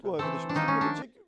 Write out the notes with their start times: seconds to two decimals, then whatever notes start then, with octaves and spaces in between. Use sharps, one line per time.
0.19 E3 A3 C4 A4
0.49 D4
0.55 D#3 G3 A#3 D#4
0.68 C#4
0.81 D4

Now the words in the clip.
Tabii. O arkadaşımız da gelecek.